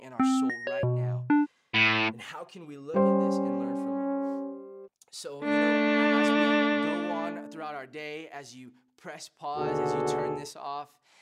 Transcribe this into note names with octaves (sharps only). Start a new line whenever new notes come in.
C4
A#6
C#5
B2
D4
A2
G3 C#4 C5
A3 D4
D#2 B2 D3 F#4 G#4 A4